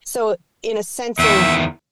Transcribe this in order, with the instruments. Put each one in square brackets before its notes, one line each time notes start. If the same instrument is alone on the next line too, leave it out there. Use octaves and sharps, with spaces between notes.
[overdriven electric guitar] E2 D#3 [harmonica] E5